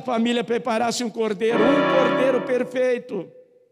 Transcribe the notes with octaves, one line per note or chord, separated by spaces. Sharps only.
D#3 F#3 C#4 E4 D5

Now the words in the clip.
família preparasse um cordeiro, um cordeiro perfeito,